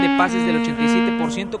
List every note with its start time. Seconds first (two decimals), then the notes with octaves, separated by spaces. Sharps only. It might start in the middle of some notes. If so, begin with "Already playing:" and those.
Already playing: C#4
0.31 A#3
0.78 A#3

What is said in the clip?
de pases del 87%